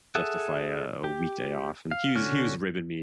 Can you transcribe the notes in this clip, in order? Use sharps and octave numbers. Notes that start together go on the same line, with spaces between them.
G#4 A4 E5 F#5
G4
F5
D3 C#4 F#4 F6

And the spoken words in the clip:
Justify a, a weekday off, and he was he was ribbing me.